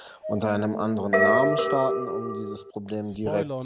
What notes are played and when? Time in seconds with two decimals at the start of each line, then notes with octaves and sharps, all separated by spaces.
0.23 D#5
0.40 A3
1.13 G4 A#4 E5
1.58 A#4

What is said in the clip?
unter einem anderen Namen starten, um dieses Problem direkt.